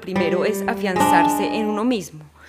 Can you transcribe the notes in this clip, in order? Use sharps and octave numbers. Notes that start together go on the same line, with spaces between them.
G3
G#3 D4